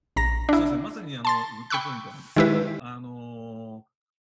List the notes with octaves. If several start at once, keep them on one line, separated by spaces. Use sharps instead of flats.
A#1 A#5 A#6
D4 E4
A5 C6 A6
G5 B5 C#6 E6 F#6
D#3 G#3 E4 G4 B4